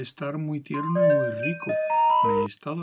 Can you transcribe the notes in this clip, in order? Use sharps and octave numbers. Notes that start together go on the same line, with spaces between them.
C6
D5
G6
D#7
D#5
A#5
B5
A#4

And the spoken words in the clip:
estar muy tierno y muy rico. Me he estado